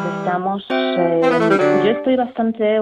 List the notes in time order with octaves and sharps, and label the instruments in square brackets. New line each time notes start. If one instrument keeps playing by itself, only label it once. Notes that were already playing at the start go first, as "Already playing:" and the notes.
Already playing: [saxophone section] E3 G3
[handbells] C4 F#4 C5 E5 G5
[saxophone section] C4
B3
A3
G3
[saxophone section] D3 F#3 [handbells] D4 G4 D5 G5